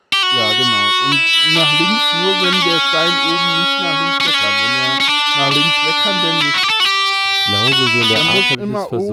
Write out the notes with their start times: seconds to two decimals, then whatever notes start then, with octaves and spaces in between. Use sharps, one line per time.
0.13 G4
0.23 F#4
1.12 E4
1.55 D4
2.44 C#4
2.52 D4
2.62 C#4
4.20 C#4
4.28 D4
4.34 C#4
5.00 C#4
5.08 D4
5.51 D4
6.41 E4
6.54 F#4
6.63 G4
6.70 A4
6.80 F#4
6.85 G4
7.67 E4
7.73 F#4
7.86 E4
8.01 B3
8.16 B3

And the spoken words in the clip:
ja, genau. Und nach links nur, wenn der Stein oben nicht nach links weg kann. Wenn er nach links weg kann, dann nicht. Ich glaube, so in der er Art muss habe ich es versucht.